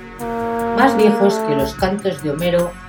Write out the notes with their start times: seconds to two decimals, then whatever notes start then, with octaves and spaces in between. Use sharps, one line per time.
0.21 A#3
1.30 A3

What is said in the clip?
más viejos que los cantos de Homero